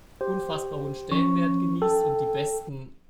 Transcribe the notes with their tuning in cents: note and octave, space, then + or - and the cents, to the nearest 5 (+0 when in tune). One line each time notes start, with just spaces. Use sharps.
G4 +0 C5 +0
F3 +10 C#4 -10 C#6 +0
A4 +0 G5 +0